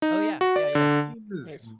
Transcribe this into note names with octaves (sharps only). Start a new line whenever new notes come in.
D#4
F#4
D5
D3